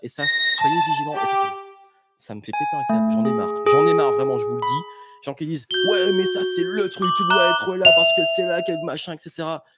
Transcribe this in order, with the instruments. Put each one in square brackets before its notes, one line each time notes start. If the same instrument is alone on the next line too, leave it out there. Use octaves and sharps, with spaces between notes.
[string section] A#6
A5
G4
[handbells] G#5
A3
G#4
G#4
B5
[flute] F#4 [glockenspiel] G6 G7
[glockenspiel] D6 F#7
[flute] E5 [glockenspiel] A#5 F#6 G7
[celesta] E5 F7